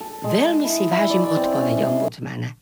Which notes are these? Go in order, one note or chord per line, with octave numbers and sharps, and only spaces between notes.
A4
G#3
E4
E4
D5
C4
C#4
G#3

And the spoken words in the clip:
veľmi si vážim odpoveď ombudsmana.